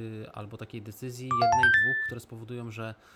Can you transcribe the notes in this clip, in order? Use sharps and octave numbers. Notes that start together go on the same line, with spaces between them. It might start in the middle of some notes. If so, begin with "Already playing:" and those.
D6
F5
A5
G6
A6